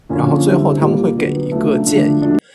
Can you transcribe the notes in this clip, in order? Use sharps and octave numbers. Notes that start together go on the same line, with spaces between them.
F#2 D3 F3 A#3 C#4
D3 G3 C4 E4
A#2 G3 A#3
D3 F#3 B3
C#3 F#3 A3 D4
D3 F3 A3 D4
F#3 A3 D4